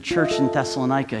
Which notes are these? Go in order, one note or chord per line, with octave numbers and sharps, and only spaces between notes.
F4
D#5
E5
A4